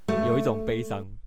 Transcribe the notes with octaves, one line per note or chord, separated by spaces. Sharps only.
A3